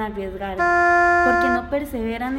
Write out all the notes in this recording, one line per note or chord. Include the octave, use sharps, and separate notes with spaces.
F4